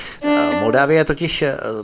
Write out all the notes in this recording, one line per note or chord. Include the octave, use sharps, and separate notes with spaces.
D4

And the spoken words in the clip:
Moldávie totiž eh,